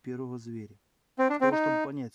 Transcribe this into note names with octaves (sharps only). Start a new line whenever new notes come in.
C4
D4
C4
D#4